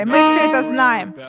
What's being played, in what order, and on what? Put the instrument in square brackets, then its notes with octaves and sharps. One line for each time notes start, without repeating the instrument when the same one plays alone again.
[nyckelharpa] D#4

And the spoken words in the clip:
И мы все это знаем.